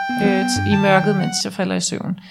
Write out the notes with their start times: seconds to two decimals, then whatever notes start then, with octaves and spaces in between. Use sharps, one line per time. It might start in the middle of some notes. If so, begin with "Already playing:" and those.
Already playing: G5
0.09 B3
0.25 B3
0.41 B3
0.56 G2
0.71 D#3 A5
0.87 D#3
0.95 G5
1.03 D#3
1.18 F#5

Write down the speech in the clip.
øh, t- i mørket, mens jeg falder i søvn.